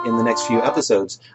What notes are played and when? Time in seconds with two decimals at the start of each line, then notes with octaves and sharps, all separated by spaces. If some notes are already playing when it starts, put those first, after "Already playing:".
Already playing: F4
0.12 D4
0.52 B3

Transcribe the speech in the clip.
in the next few episodes.